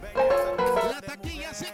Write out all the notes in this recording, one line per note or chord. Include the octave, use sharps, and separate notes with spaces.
A#3 C5 G#5
F4 A4 C#5
F#3 A#3 B4
A4 A#4 E5